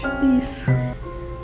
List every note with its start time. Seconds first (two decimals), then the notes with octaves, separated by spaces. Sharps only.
0.03 C3 C#4 F6
0.68 C3 B3 D#5 B6